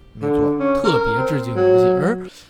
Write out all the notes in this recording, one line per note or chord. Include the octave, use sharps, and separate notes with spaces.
D3
C#4
A#4
C4
F#3